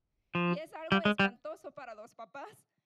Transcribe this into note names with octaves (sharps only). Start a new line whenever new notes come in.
F3
G3
G#3
G3